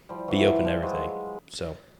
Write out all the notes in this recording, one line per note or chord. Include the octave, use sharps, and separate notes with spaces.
F3 G3
E3 F#3
F3 G3
F3 G3
F#3 G#3